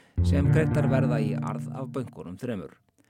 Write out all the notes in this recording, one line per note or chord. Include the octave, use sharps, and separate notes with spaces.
F2
A#2 D3
A#2 D3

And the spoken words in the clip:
sem greitar verða í arð af bankunum þremur.